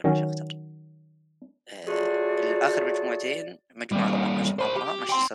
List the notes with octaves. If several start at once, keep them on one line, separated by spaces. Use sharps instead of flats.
D#3 F#3 C#4
F#3 A3 F4 F#4 G#4 D5
G3 A#3
C5 B5
G4
G5 C6